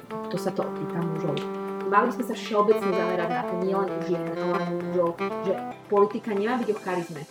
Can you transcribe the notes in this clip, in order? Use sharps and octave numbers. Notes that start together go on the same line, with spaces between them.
A3
G3
G3
A3
G3
A3
A3
B3
A3
F3
E3
E3
F3
G3
F3
F3
G3
A3
B3